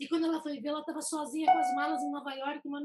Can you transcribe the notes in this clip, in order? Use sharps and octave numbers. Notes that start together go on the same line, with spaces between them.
F#5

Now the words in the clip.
E quando ela foi ver, ela estava sozinha com as malas em Nova York, uma